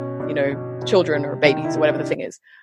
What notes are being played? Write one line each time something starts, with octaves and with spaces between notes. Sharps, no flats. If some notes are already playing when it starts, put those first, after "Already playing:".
Already playing: B2 C#4
B2 D4
B2
B2
C3
D#3
E4
C3 D#4
D4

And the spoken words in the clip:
you know children or babies or whatever the thing is.